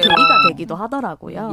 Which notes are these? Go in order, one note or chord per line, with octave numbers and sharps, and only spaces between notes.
A6
G#5
E6